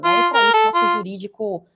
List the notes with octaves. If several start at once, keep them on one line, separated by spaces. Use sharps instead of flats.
F4
A#4
A4
F4